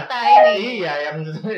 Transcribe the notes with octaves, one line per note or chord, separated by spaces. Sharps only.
G#5
D#5